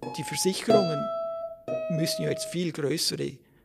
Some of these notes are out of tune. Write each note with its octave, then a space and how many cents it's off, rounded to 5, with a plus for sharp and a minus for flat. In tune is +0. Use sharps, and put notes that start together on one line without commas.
G#5 +40
E5 +10
D#5 +40